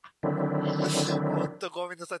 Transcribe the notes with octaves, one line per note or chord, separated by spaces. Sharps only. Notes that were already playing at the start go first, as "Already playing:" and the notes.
D3 D#3 F#3 C4 D4 E4